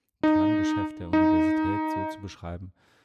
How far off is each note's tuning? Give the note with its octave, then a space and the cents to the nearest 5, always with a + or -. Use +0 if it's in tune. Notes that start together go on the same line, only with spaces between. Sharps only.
D#4 -10
D#4 +10